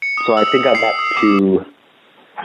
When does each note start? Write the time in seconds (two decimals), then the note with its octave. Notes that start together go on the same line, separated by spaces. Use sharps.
0.02 C#7
0.17 D#6
0.37 E6
0.75 C7
0.99 D#6
1.17 D6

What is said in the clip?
so I think I'm up to.